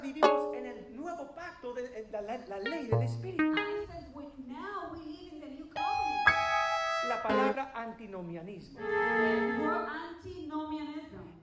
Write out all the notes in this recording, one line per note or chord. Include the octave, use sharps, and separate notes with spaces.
D4 G#4 C#5
A#4
A#2
D#4
G#4
G5 G#5
E5 D#6 G#6 C#7
G#3 C4 A4 C5 C6
A#3 G#4 A4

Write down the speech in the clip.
vivimos en el nuevo pacto de la, la- la ley del Espíritu. And it says, we, now we live in the new covenant. La palabra antinomianismo The word antinomianism